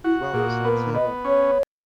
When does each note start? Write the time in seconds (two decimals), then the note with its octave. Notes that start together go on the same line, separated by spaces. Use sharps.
0.04 E4 F#4
0.34 A#2 G#4
0.64 B3 A#4
0.94 B3 D#5
1.25 C#4 C#5